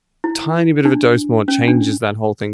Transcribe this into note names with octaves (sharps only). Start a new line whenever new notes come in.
E4
D4
C#4
D4